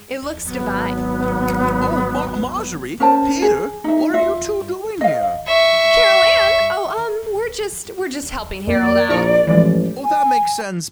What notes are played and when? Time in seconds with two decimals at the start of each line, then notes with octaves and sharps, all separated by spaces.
0.47 G#1 F#3 B3
3.00 C#4 A#4 C5 A5
3.42 G#4
3.84 D#4 E5
4.13 F4 E5
5.01 D#5 F5
5.47 E5 C#6
8.67 F2 A#3 D5
9.09 A#1 E4 A#5 C#6
9.47 A1 E3 F3 G#3
10.04 G#5